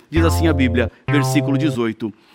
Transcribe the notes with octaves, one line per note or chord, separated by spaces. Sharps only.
F2
C3